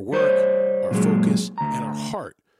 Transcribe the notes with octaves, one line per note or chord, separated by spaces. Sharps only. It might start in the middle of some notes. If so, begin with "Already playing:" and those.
G3 C5 C#5
A#2 F#3 G#3
D2 A#5